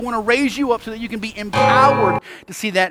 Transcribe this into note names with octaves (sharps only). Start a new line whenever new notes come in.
A2 C#3 C4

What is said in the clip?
We want to raise you up so that you can be empowered to see that